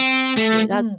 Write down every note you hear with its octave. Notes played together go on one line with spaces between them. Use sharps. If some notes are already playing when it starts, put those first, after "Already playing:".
Already playing: C4
A3